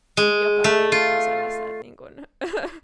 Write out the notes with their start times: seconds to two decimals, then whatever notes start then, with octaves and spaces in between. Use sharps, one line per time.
0.17 G#3
0.64 A3
0.92 F4